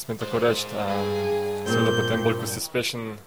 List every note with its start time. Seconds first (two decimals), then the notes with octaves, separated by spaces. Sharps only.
0.22 G#3 C5
0.88 G2 G#4
1.66 A#2 C4 G6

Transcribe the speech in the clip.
smem tako reči. Um, seveda, potem bolj, ko si uspešen,